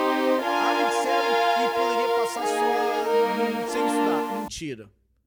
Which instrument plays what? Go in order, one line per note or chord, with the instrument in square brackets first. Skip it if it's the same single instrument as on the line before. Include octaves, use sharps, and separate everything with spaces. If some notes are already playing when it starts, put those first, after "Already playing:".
Already playing: [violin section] C4 D#4 G4 C5
D4 F4 A#4 F5 G#5
F4 A#4 F5 G#5
F4 A#4 F5
A#3 D#4 G#4
A#3 D#4 A#4
A#3 D4 F4